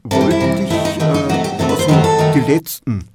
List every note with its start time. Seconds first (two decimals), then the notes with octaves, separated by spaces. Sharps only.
0.11 C3 E3 G3 A4
0.21 G4
0.31 E4
0.40 C3 E3 G3
0.70 A3 E4
0.73 D#3
0.85 D#4
1.00 D#3 A3 B3
1.14 D#4
1.29 C3 F#3 A3 F#4
1.44 G4
1.59 C3 F#3 A3 A4
1.69 B4
1.79 C5
1.88 D#3 F#3 A3 B4
2.04 A4
2.18 D#3 F#3 A3